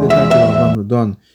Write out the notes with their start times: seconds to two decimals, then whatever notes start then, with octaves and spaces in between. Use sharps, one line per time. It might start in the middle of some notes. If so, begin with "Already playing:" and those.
Already playing: E2 D#3 G#3
0.10 E5
0.31 E5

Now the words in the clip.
que le rabbin nous donne